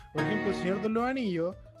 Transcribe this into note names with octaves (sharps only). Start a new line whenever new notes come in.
D#2 A#2 D#3 D#4 F#4 G#6